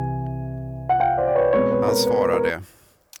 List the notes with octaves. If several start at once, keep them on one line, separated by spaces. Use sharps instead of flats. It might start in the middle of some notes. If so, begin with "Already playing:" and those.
Already playing: C2 C3 E3 G#5
F#5
F5 G5
C5 D5
D5
B4 C#5
B2 G#3 C4 B4 C#5
B4
A#4
B4
A#4